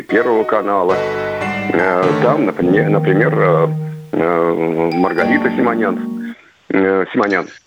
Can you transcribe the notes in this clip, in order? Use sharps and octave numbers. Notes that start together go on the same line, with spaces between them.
F#4 D#5
G1 F#4 A4 B4 D#5
G#2 G3 D5 F#5 C7 E7
G#5 A5 G6
D3 D#3 A3 G4 B4 C#5
D#3 F3 A#3 C4
G5
F#3 G#3 A#3 D4 G5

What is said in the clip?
Первого канала. Э, там, например, например Маргарита Симонян. Симонян,